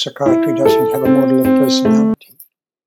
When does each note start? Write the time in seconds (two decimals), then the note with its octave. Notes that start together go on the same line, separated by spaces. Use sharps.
0.26 E4
0.65 A4
1.05 C4
1.45 C4
1.85 A3